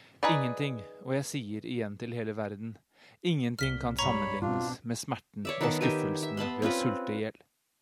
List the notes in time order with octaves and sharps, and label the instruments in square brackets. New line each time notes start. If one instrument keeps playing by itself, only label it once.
[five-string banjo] D#4 G#4 B4 D5
[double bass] C2 [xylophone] F6 B6 G7
[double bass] G#2 G3 [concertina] C#5 B5 [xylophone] A#5 C#6 G#6
[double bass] B2 C4 [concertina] D4 [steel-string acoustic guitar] F4
[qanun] C#5 D5 E5
D#3 B3 A4 A5
D#3 G4 E5 G#5
E5
B3 A5 B5 C6
C4 C#4 F4 B4